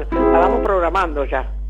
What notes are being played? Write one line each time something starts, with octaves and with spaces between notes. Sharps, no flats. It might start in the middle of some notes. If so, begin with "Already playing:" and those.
C4 E4 G#4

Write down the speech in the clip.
la vamos programando ya.